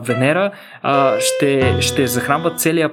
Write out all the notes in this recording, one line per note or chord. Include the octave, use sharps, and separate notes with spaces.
E5
C5
F#2 C3 B3 F#4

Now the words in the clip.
Венера а, ще, ще захранва целият